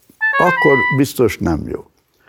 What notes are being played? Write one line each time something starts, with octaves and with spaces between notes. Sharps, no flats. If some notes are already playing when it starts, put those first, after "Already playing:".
A5
C#5
C5
B5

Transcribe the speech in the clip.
Akkor biztos nem jó.